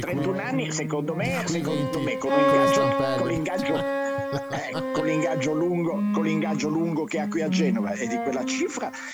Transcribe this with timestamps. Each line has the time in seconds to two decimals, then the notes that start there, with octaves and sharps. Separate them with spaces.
0.15 C#3
0.46 D#3
1.05 F3
1.66 C4
2.28 C#4
3.49 C#4
4.71 C4
5.91 G#3
7.13 G#3
7.43 F#3
7.74 G#3
8.04 A#3
8.35 C4